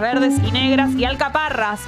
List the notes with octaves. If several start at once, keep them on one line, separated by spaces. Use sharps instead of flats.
C#4
G2
C4
C2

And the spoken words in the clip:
verdes y negras y alcaparras.